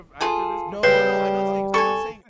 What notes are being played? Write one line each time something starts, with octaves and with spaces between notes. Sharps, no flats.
F4 G#4 A4
C#3 G3 B4 G5 C6
A4 G#5 C#6